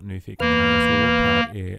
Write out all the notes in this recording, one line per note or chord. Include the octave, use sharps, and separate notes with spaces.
E2 A#3 B4 F6